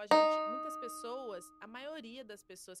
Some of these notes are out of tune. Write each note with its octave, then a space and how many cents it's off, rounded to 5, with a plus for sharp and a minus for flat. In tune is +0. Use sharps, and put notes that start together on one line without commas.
D#4 -5